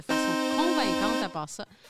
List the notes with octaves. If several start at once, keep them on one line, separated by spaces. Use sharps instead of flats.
C4 D#4 C5